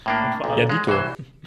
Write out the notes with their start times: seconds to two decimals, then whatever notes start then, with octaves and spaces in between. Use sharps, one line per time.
0.06 A2 A#3 D4
0.44 B1 A#2
0.69 G#3
0.87 C2 E3 F#3 C5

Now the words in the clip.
Und vor allem, ja, Dito.